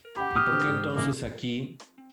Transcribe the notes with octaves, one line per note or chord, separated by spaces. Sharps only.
G4 F#5 G5 B5
D#6 F6
D3 C4
G#2 D#3
C#3 A#3 D6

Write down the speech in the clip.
¿Y por qué entonces aquí